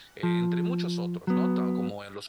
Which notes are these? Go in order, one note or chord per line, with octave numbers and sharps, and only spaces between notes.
F3
F#3 B3